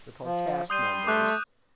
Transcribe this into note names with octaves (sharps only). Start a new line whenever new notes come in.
F3
G3 C6 D#6 G6 D#7
A3 D6 F#6